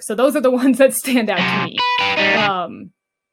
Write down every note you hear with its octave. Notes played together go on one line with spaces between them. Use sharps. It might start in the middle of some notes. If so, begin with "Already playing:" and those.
F#2 C3
B4
G4 B4
G3 D#4
D3 G#4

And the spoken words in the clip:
So those are the ones that stand out to me. Um,